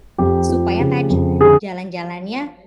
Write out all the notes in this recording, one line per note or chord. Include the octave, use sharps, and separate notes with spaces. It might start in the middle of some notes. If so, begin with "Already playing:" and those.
F2 G4
F3
C#3
F2
D3 G#4